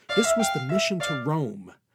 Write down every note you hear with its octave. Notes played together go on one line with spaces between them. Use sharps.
D5 F5
E5
F5 G5
E5
D5 F5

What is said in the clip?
This was the mission to Rome